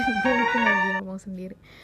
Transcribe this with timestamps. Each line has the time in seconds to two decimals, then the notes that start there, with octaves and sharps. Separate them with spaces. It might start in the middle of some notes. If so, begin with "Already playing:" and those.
Already playing: G5
0.25 C#5 A#5
0.39 A#4
0.48 B4
0.58 C#5
0.66 D5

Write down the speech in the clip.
Gue kayak lagi ngomong sendiri.